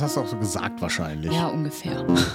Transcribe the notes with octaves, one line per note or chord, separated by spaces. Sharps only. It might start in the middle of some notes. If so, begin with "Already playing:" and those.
D#4 F4
A#3
D#4 F#4 A#5
D#2 C3 F3
F2